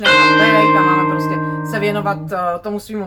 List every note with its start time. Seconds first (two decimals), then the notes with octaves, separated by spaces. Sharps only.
0.06 D#3 D4 C5 F#6